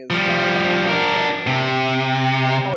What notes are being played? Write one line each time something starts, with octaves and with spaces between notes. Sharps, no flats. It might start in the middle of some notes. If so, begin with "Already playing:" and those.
F3 G3
D4 A#4
C3